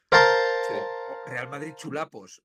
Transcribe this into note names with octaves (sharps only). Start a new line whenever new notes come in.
A#4 C5 F5 A5 A#5 C6